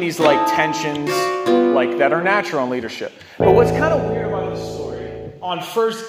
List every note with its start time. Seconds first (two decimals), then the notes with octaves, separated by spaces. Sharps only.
0.20 C4 D#4 E4 A4
1.07 F#4 C5 D5 F5
1.46 G3 B3 F4
3.40 A1 E2 D5 E5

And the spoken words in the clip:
these like tensions like that are natural in leadership. But what's kind of weird about this story, on first